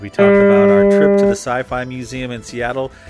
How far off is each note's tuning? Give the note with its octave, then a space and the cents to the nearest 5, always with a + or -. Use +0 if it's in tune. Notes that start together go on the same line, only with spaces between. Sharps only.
G3 +35